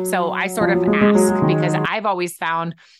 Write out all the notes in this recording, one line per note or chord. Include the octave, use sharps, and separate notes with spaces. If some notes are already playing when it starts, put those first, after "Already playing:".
Already playing: F#3
F3
F#3
G#3
G#3
F#3
F#3
D#3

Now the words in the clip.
So I sort of ask because I've always found